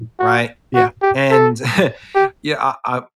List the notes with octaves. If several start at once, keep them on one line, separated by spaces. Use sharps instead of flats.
F#4
F#4
G4
A4
G4